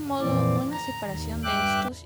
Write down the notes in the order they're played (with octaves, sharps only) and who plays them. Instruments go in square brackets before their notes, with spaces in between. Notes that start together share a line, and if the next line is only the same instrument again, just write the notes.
[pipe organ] F2 A#2 E3 C4 D5
A#5
D#2
G2 E5 G5 D6 F#6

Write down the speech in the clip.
modo, una separación de estos